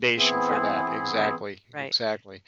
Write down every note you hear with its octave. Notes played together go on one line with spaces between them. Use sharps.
E3 B3 C4 E4 G#4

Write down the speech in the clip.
foundation for Yep. that. Exactly, Right. exactly.